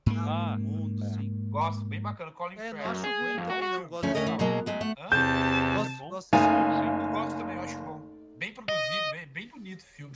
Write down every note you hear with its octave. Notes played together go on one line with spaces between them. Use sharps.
G#2 A#3
F#2
G#4
F2
F#4
F#4
D2 F3 A3 C#4
D#2 D3 C#4 A#4 D#5
E3
B2 F#3 G#3 A#3
F#3 G#3 A3
A3 F#5
E2 C3 A5 G6
F#1 A3 D#4 F5 G#5
D#5